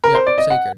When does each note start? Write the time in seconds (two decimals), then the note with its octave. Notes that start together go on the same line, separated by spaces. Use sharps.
0.04 A#4
0.15 C5
0.27 D5
0.38 D#5
0.50 F#5